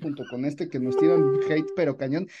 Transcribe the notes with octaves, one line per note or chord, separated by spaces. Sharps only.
G4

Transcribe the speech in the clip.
junto con este que nos tiran hate pero cañón.